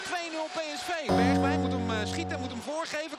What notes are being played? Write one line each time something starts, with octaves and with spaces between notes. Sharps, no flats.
F#2 C#3 F#3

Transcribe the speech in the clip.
2-0 PSV. Bergwijn moet hem eh, schieten, moet hem voorgeven.